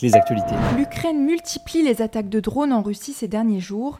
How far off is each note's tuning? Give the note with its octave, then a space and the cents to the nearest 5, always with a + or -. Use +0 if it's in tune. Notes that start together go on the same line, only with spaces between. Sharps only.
F5 -45